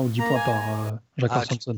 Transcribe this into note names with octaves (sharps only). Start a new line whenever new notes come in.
A#3 A#5
G#5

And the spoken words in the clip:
ou 10 points par euh, Jack Ah.